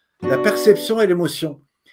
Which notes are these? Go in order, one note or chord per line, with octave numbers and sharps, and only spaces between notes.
B3 D4 F#4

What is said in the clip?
la perception et l'émotion.